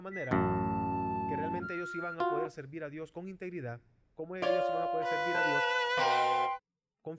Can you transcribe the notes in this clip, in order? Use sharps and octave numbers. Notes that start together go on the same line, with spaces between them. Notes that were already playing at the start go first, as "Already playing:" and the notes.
B6
A1 F#2 A5
F6
F4 F#4
F4 C#5 D5
B4
C5 A5 F#6
B2 A#3 C4 G5 C6